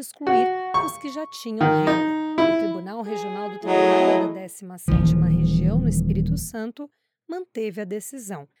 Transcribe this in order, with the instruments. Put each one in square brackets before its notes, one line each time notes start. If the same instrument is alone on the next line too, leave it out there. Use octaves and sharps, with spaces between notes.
[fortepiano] F#4
C#6
D#3
D#4
E4
[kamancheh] G#4
[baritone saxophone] F#3 [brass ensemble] A3 E4 [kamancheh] G#4 D#5
[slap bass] D#1 E2 E3 F3